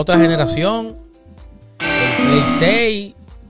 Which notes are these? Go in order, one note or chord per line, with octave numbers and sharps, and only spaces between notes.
E4
E3 D4 G4
B3 C#4 D#6